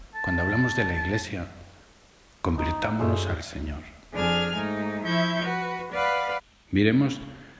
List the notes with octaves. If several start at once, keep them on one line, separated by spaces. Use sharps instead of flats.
A5
D#4
F#2 G#3 A3 C#5
F2 D4 G#4 G#5 F6
G#2 A3 D#4
F3 E4 E5 C#6 G6 G#6
F#4 B4
B4 D5 F5 F#5 B5